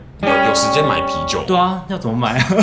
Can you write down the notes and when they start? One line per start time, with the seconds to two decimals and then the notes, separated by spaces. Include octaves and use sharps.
0.23 G3 C#4